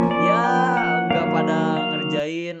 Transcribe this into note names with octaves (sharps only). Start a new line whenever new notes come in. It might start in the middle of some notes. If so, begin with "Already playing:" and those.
Already playing: F3 A#3 C#4
D5
G5
F#5
D#3 F#3 A#3 F5
F5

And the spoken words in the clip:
ya nggak pada ngerjain